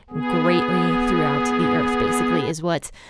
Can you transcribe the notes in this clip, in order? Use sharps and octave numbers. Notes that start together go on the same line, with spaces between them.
B3 G#4